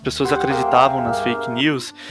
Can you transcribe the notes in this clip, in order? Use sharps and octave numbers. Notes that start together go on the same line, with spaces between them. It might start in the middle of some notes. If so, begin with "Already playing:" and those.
G4 C5 F#5
A#3 G#4 E5 G5
A#3